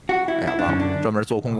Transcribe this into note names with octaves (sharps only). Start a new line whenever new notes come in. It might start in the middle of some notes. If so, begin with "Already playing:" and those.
F#4
E4
E4
D4
F#2 D3 C#4
D4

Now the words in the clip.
哎呀，忘了，专门做空。